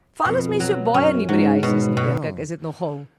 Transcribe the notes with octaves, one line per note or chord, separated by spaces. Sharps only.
F2 B2
F#3
F#2 C#4
G#2 F#3
G#2 B2
B2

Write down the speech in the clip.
Veral as mense so baie nie by die huis is nie, Ja. dink ek is dit nogal.